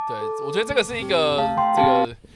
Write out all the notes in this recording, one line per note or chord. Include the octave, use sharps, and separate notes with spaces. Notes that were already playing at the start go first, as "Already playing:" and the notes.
Already playing: A5 D6
A4
A3
C4 G4
A3 F5 A5
G5 C6
C4 G4 F5 A5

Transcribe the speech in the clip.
对，我觉得这个是一个这个